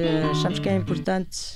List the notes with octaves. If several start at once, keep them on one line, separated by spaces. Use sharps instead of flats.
D#4 E4 A4
D#3 D4 F#4 C6
D3 G#3
G#2
E2 D3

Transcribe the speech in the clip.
Eh, achamos que é importante,